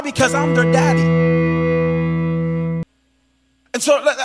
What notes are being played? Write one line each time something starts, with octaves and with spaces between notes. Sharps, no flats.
E2 E3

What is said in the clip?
Because I'm their daddy. And so,